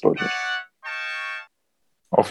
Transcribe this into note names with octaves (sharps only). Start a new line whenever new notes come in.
C#5 D5 E5 F#5
C#5 D#5 F5 G5 A5 C#6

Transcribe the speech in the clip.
deutlich. Auf